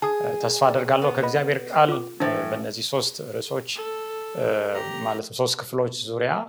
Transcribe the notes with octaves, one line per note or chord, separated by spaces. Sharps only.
G#4 A5 D#6
D5
B3
B4 D#5 B5
F4 D6
A2 E3 D4 C5 A6
A4
G4 A#5